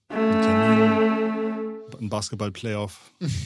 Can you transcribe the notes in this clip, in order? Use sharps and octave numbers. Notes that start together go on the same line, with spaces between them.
A3 C#4